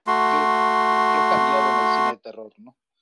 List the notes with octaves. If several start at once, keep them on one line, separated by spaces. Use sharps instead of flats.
A3 F#4 C6